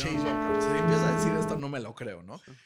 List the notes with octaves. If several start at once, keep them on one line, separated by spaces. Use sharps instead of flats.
A3 D4
G#4
E3
G#3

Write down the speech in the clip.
Young. Young, cabrón. O sea, si empieza a decir esto, no me lo creo, ¿no?